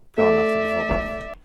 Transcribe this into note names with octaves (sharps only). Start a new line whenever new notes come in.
A3 D5 E5